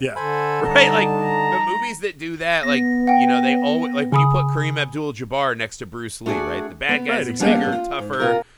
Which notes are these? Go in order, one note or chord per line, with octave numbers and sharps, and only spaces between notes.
D3 A4 C5 G#5 B5
G3 D#4 A5 A#5
A#5
B3 A#6
F#5 G5
C#3 G#5 B5 D#6
A3 D4 F#4 G#4 D5
B3
G3 A#3 B3 C#4 D4
F4
G#2
C3 F4 A#4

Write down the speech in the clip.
Yeah, Right? Like the movies that do that, like you know, they always like when you put Kareem Abdul-Jabbar next to Bruce Lee, right? The bad guys Right, are exactly. bigger, tougher.